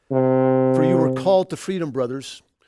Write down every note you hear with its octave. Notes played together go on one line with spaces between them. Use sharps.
C3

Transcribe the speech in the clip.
For you were called to freedom, brothers.